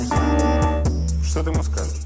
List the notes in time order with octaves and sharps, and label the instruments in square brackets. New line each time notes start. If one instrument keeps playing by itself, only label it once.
[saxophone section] D#2 [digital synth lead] D4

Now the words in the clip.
ему скажешь?